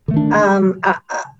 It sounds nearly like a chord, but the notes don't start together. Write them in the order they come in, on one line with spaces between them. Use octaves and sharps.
D3 A3 D#3 D4